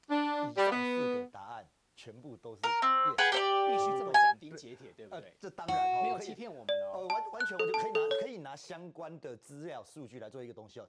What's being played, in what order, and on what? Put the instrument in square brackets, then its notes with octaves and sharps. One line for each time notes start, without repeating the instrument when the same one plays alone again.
[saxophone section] D4
G3
B3
[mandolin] A#4
C4
G#4 B4 F#5 G5
G4 C5 D5
G#5
[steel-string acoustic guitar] F#4
[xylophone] D5
A5
F#6
A4
A5
A4
C#5